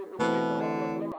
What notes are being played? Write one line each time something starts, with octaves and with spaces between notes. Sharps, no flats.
B2 E3 A3 C4 E4 B4
D3